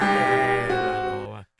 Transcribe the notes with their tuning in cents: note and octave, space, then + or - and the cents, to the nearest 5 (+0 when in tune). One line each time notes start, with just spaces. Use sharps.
G3 +35 D#4 +0 G4 +15
C4 +0 F#4 +0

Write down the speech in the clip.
la loba.